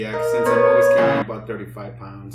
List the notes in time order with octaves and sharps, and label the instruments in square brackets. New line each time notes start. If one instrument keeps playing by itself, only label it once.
[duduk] A#4 [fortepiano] D#5
[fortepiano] B3 [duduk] C#5
[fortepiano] A#1 C#3